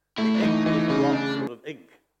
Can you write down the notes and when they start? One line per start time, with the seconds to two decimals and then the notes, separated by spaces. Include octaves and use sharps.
0.18 A3 E4
0.34 D4
0.42 E3 D#4
0.66 E3 D#4
0.90 C#3 D#4
1.14 C#3 D4